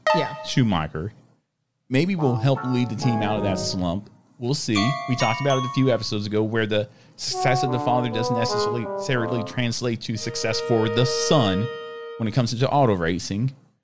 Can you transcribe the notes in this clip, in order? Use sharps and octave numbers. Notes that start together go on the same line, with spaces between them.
D#5 A5
A2
C#4 F#4 A4
G1 A3 F#4 G#5
G#1 F#3 D#4
E5 F5 C#6 D6 D7
B5 D6 A#6 C#7 F7
C#6
F#4
D3
B3
G#3
G3
F2
A#4 D#5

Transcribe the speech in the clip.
Yeah. Schumacher maybe will help lead the team out of that slump. We'll see. We talked about it a few episodes ago where the success of the father doesn't necessarily, translate to success for the son when it comes to auto racing.